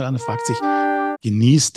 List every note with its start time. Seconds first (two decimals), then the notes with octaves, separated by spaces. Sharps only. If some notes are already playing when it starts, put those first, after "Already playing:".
0.20 A#4
0.61 D4 G4